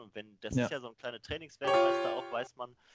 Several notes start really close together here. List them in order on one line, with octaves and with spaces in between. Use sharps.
G4 C#5 G5 F4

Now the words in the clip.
Und wenn, das ja. ist ja so ein kleiner Trainingsweltmeister auch, weiß man.